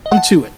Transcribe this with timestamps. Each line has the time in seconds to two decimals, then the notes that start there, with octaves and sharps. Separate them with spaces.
0.06 D#5
0.11 F#5
0.17 A5